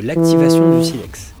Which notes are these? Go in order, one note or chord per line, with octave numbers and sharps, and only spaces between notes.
E3